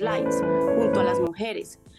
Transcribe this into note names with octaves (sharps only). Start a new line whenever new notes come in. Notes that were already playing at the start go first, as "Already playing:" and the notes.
Already playing: E3 D5
C5
A3 C#4
B4
E3 B4
A3 C#4 C#5
C5
G#2 B4